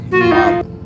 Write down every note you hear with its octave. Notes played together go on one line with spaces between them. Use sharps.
F#4
F4
D#4 F4